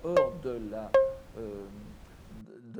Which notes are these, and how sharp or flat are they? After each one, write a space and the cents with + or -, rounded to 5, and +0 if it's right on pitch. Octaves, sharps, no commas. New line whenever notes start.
C5 +40
C5 +40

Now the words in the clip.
hors de la, euh, de